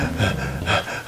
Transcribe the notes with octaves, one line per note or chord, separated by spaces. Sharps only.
D#2 A3 C4
C2 D#3 E3 F#3
E2